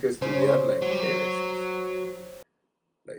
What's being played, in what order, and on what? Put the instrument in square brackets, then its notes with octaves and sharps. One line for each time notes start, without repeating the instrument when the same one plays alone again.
[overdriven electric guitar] C#3 [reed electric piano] C5
[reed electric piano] C#5
C5
[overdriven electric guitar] F#3
G3
F#3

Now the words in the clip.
que estudiarla en Génesis, la